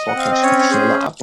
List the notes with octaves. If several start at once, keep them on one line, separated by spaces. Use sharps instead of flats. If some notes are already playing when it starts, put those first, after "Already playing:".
Already playing: D#5
F#5
C4 F5
D#5
C#4 C#5
C#5
G#4 C5